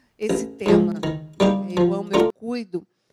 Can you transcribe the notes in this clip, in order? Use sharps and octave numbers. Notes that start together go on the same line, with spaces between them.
A1
G#2 F3 G#3
D#3
G3 A#3 D#4 G4
F3
A3 D4 F4 A#4